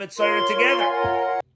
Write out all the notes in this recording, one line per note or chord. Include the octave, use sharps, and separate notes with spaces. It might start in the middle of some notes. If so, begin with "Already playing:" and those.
F4 A#4 C#5 C6
F4 A#4 C#5 C#6
C6
G#5
F4 A#4 C#5 F#5